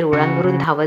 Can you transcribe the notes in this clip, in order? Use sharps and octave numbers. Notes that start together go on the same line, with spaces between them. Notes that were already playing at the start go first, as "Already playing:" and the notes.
C#3 F#4
C#3